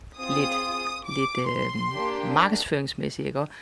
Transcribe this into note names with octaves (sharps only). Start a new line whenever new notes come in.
C4 F4 G#4 D#6
D6
C6
A#3 D4 G4